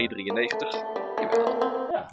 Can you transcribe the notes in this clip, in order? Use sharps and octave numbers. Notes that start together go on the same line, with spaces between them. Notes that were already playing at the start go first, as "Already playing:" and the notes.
Already playing: C4
A#3
A3
A3
G3
A3
A#3
C4
C4